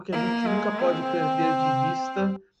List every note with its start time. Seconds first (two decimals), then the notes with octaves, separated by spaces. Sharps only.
0.12 A#3
0.46 G#3
0.80 C4